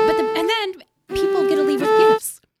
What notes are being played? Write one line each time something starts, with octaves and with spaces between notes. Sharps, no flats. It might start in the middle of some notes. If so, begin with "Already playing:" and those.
Already playing: A4
G4
A4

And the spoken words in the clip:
But the and then people get to leave with gifts.